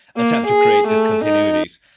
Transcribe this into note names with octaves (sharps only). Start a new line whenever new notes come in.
A#3
G#4
A3
D#4